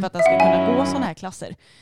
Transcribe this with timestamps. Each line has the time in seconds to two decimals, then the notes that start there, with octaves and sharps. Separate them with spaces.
0.19 E5
0.25 F#2 D#3 F#3 C#4 E4 F#5
0.40 E5 G#5